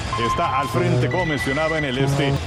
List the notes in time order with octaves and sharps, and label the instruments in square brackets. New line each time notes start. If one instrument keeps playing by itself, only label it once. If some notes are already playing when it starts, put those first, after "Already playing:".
[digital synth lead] C6
B2
B6
C#3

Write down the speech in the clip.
está al frente, como mencionaba, en el este.